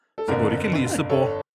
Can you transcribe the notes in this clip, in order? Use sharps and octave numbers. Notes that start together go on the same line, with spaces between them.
A4
G1 F2 D3 A#4
A4 C#5